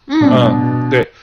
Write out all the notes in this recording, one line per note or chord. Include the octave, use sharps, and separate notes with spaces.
B2 D4
B2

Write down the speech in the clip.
嗯。嗯，对。